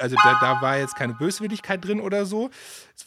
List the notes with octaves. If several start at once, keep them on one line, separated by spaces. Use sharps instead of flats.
G#5 C6 D#6 F#6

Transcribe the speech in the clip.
also da, da war jetzt keine Böswilligkeit drin oder so. Es